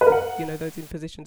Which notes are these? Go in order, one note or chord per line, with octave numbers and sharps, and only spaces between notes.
B4
A#4
F#5